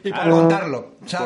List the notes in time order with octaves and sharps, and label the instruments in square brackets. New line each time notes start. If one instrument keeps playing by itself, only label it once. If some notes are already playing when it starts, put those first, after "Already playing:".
[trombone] E3